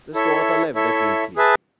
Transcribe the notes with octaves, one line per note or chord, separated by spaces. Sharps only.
E4 A4 C#5 E5
E4 A4 C#5 E5
G#4 B4 E5 A5